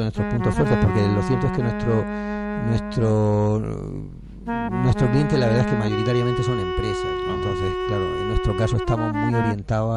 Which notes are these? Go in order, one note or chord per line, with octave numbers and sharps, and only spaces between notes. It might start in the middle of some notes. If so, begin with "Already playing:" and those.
G#3
F#3
A#3
G#3
F#3
G#3
A#3
F#3
G#3
F#4
F#4
F4
D#4
D4
A#3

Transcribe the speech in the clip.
de nuestros puntos fuertes, porque lo cierto es que nuestro nuestro nuestro cliente la verdad es que mayoritariamente son empresas. Entonces claro en nuestro caso estamos muy orientados